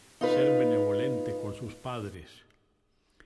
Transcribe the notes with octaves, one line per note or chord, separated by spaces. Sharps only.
D#4 F4 B4